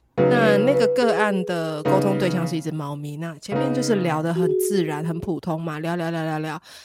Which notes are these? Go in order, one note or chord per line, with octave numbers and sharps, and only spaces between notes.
C#3 F#3 D#4 B4
B4
B4
G#4
C#3 B3 D#4
C#3 B3 D#4
F#4
G#4
F#4